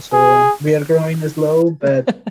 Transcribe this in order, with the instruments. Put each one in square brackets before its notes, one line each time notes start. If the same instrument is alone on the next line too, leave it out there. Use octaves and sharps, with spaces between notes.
[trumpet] G#4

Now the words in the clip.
So we are growing slow, but